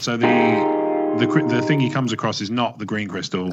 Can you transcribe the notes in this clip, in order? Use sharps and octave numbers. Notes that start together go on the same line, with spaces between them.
D#4 F4 G4 G#4 A#4